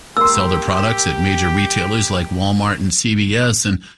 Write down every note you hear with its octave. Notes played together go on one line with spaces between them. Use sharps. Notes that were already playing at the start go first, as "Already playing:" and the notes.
A#3 G4 C6 E6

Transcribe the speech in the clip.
They sell their products at major retailers like Walmart and CVS, and